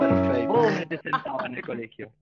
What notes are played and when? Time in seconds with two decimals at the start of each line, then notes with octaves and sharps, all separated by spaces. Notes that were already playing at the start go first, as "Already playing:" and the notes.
Already playing: C#4 E4
0.10 F#2
0.55 D#3